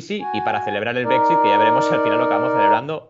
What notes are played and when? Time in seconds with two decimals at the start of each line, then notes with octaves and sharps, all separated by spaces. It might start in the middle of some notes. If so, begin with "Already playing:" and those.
0.21 F#4 G#5
1.04 D#4 A#4 D5